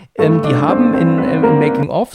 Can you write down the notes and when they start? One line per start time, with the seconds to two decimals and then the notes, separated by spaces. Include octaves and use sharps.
0.19 G2 A3 A4
0.44 D4 D5
0.56 D#3
0.69 C4 C5
0.94 G2 C4 C5
1.18 B3 B4
1.31 D#3
1.43 A#3 A#4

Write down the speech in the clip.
ähm, die haben in, ähm, im Making-of,